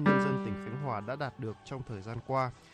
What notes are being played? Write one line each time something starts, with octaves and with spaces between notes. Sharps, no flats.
G3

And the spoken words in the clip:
nhân dân tỉnh Khánh Hòa đã đạt được trong thời gian qua,